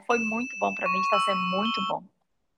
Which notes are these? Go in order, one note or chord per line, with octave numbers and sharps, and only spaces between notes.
E7
C#6
E6
G7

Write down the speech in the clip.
Foi muito bom para mim, está sendo muito bom.